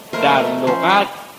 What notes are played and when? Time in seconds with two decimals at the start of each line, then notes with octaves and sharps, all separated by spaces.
0.13 F2 A3 A#3 A#4 C5
0.67 F3 C#4 C5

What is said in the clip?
در لغت